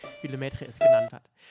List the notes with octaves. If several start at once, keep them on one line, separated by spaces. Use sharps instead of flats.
D5
E5